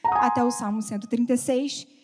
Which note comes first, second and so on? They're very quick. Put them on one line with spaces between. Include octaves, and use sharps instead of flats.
A#5 F#5 D#6 G#5 C6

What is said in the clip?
até o salmo 136,